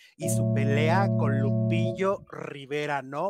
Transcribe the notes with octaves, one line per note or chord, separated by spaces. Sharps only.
A#2 F#3 A3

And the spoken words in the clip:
y su pelea con Lupillo Rivera, ¿no?